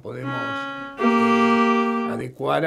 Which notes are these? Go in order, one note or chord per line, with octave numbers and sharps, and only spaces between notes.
C#4
A#3 G4